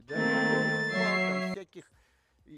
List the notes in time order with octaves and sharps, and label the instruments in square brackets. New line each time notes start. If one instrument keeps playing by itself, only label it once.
[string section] D#3 [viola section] A3 A#3 C4 [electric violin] A6
[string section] F#3 C7 [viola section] C#5 E5